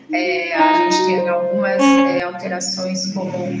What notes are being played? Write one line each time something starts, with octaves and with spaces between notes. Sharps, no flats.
D#4
F#4
D#4 E4
F4
F#4
C5
C#4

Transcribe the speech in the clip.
É, a gente tem algumas é, alterações como